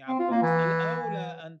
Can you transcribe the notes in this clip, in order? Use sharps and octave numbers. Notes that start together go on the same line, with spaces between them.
C4
F4
A#3
E3